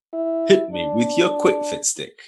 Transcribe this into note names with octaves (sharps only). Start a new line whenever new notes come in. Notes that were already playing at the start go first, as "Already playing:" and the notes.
E4
D4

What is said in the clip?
Hit me with your Kwik Fit stick.